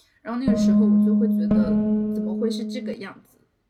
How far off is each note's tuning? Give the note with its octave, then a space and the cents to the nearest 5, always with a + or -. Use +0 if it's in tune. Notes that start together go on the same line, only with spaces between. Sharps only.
G#3 +10
G#3 +40